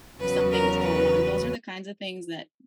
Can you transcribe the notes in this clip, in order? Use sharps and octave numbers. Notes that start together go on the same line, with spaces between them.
E2 C#3 F#3 B4
A#4
B4